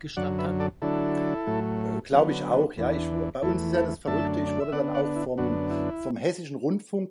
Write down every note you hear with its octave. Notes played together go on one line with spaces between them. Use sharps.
F#2 D3 F#3 D5 F#5
B4 E5
A4 D5
D3 F#3 D4 E4 A4
A2 F#3 A3
D3 F#3 B3
E2 E3 D4
E2 E3 A3 E4 A4
E4 A4
F#2 D3 A3 D4 E5 A5
D5
E5
D3 B3 D4 D5 F#5
D5 F#5
E4
F#2 D3 B3 D4 F#4
E4